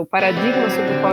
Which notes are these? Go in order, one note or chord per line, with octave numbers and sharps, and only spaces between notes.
A3 B3
G3 C4
F#3
A2
D3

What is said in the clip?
o paradigma sobre o qual